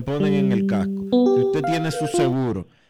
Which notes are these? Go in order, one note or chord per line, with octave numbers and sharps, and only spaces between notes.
G3
B3
G4
F5
F4